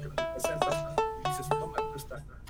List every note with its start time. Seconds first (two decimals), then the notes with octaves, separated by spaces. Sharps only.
0.18 E4
0.44 E4
0.62 F#4
0.72 E4
0.98 A4
1.25 F#4
1.51 A4
1.78 A4